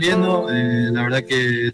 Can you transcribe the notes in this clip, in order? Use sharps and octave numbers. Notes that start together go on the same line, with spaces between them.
F3 A3